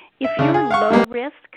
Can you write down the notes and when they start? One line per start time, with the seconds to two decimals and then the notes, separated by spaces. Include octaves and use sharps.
0.24 E5
0.39 C#3 D4
0.54 G#4
0.71 F5 F#5 C#6
0.90 G3 G#3 A#3 B3